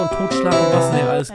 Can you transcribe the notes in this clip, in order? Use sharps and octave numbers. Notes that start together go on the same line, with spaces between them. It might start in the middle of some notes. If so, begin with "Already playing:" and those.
Already playing: E4
G4
C4
E3 E4
C3
B3